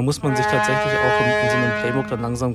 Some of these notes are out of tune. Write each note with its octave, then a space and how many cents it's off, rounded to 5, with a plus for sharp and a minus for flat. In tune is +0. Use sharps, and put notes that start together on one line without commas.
G#3 +25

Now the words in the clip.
muss man sich tatsächlich auch in so einem Playbook dann langsam